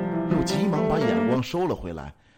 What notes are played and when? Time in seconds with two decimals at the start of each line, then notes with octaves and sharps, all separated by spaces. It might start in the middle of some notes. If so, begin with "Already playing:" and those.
Already playing: C3 F3 G3
0.12 E3
0.31 F3
0.50 G3
0.75 A3
1.01 A#3
1.17 A#3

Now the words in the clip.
又急忙把眼光收了回来。